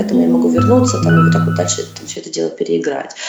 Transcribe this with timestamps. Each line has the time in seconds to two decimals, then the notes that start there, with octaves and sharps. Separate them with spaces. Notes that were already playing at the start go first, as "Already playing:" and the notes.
Already playing: G#3
0.13 B3
0.58 G#2 E6
0.88 D#6
1.02 E3
1.09 F#6
1.17 E6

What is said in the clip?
этому я могу вернуться там и вот так вот дальше там, все это дело переиграть.